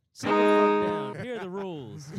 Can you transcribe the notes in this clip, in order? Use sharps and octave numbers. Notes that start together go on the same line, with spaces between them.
G#3 D#4